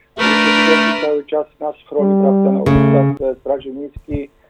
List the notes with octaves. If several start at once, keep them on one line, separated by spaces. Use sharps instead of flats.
A3 D4 A#4 B4
G3
C#3 A3